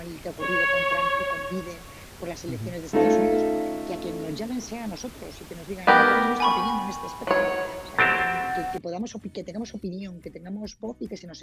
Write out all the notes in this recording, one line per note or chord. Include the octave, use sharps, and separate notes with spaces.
C#5
A3 C#4 D#4 F4 A4
B3 G4 A#4
G#5 B5 C#6
F#3 C#5
F#3 C4 G4 F#5 A6 D7 E7